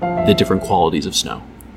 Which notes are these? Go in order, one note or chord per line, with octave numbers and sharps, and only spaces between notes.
F3 F5
E5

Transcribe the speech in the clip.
the different qualities of snow.